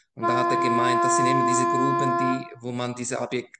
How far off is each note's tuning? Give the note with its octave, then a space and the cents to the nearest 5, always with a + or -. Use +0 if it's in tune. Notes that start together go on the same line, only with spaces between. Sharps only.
F4 -25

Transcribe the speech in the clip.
Und da hat er gemeint, das sind eben diese Gruben, die, wo man diese Objek